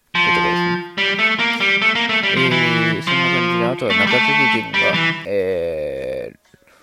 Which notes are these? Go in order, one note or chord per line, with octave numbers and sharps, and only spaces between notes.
F3
G3
A3
A#3
G3
A3
A#3
A3
G3
F3
E3
F3
A3
G3
A3
G3
E3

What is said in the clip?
てとこですね。えー、そんな感じで、あとは中継ぎ陣が、えー、